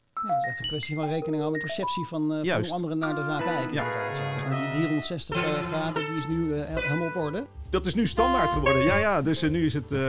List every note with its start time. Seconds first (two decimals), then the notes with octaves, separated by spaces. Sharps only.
0.17 E6
0.29 F5
0.44 A#6
0.64 F#7
0.83 C7
1.03 G5
1.22 A#4
1.40 A#4
1.55 A#6
1.69 E5
1.83 B5
3.03 F4 D6 F6
3.39 D#3 B3 E4 B4 A5
3.78 B2 A3 G#4 A#4 B4 F5 A5
4.09 C#3
4.51 F#4 D#5 E5
5.32 E3 A4
5.96 A4
6.77 B4
8.17 F4
8.66 C#5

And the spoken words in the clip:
Ja, het is echt een kwestie van rekening houden met perceptie van, eh, van hoe anderen naar de zaak kijken. Ja. Inderdaad, ja. Ja. Maar die 360 eh, graden die is nu eh, hel- helemaal op orde. Dat is nu standaard geworden. Ja, ja, dus nu is het